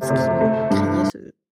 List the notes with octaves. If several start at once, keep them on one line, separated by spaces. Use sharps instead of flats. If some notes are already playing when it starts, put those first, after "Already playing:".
Already playing: C3 A3
C3
A3
G2